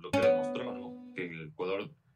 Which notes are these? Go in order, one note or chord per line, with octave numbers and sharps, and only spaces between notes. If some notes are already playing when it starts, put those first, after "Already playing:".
C#4
B3